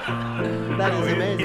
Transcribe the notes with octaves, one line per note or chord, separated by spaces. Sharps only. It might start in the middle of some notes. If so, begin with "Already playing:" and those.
A#2
F3 A3 E4
A#2
F3 A3 E4